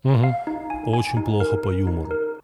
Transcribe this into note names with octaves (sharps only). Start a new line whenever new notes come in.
F5
D#4
G#5
G#5
D#4
A#4
A#4
D#4
A#4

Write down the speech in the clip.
Мгм. Очень плохо по юмору.